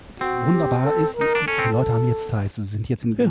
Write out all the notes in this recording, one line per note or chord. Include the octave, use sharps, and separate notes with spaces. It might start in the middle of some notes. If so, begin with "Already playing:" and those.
C4 F#4
G4
A4
D#4 A#4
D4
C#4 A4
C4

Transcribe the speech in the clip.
wunderbar ist, die Leute haben jetzt Zeit, sie sind jetzt in ja.